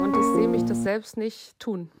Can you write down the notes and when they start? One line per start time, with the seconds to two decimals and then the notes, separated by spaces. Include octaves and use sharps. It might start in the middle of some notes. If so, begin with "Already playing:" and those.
Already playing: C#4
0.13 A#3 C#6
0.34 F3
0.54 A#2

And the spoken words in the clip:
Und ich sehe mich das selbst nicht tun.